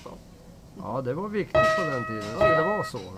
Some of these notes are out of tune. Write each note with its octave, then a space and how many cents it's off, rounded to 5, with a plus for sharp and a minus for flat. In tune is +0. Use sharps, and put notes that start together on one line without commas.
D#5 +35
D#5 +35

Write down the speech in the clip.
på. Ja, det var viktigt på den tiden. Oh, Skulle ja. det vara så?